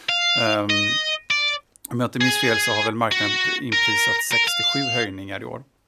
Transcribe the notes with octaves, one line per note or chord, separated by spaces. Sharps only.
F5
D#5
D5
G#4
F#4
A#4
A#4
F5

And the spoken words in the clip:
Um, om jag inte minns fel så har väl marknaden inprisat 67 höjningar i år.